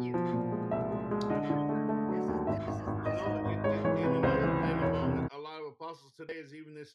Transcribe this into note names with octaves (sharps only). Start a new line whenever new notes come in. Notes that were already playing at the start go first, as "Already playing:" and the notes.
Already playing: B2
F3
A#2
G#3
C2 E5
G#3
G#3
D3 D#5
D3
A3
A3
F#3
D#2
G#1 E5
G#1
G#1
G#1 D#5
G#2 D#5
G#1
G#3 C#5
E3 C#5
C3 B4
C#2 C5
E3
E3
E1 C#5
C3